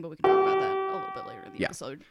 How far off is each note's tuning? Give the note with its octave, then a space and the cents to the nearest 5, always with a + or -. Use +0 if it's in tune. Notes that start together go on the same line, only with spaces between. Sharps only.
G4 -30